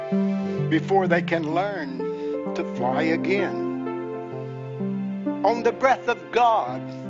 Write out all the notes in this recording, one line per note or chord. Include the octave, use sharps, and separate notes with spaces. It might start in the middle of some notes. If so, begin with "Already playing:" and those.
Already playing: G4
G3
D3
F3
D4
A4
G3
C4
F4
A4
C3
G3
D4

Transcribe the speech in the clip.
before they can learn to fly again. On the breath of God,